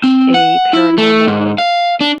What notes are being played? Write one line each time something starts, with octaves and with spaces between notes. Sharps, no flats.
C4
F#5
E4
A3
G#2
F5
D4